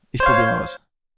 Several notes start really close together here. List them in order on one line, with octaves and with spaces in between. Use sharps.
C5 C#5 F5